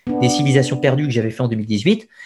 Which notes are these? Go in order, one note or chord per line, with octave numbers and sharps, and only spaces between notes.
B3 D4